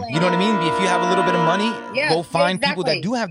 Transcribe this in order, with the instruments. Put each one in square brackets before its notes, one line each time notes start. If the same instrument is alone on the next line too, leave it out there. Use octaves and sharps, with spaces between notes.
[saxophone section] A#3 D4 E4 F4 A#4